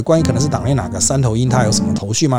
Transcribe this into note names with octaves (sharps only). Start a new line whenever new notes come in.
F#1 E2 G#2 C4
B1 A#3
D2
F1 D3 F3 G3 A3 C#4